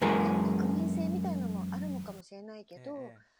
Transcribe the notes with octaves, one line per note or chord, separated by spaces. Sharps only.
F#2 E3 G#3 A#3 G#4 A#4